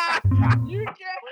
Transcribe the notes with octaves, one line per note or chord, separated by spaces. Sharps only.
G2
C4
A2
A#2